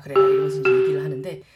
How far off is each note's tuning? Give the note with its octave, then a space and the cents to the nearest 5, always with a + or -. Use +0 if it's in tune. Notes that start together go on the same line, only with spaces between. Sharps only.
G4 -15
G4 -40